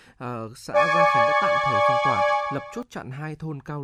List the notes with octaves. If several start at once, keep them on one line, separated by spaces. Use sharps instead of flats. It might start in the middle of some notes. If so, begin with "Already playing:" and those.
D5 G#5 C#6